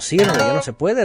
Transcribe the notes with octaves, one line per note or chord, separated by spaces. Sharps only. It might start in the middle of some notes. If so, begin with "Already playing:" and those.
D3
D#3
E4
D#3
C#4